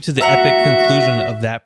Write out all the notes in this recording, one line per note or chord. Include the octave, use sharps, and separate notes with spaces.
F#4 E5 F#5 A#5 E6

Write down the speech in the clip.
to the epic conclusion of that